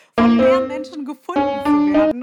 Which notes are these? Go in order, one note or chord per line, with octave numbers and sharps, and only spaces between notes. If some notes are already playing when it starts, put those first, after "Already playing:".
A#3
C4
C#4
D4
D#4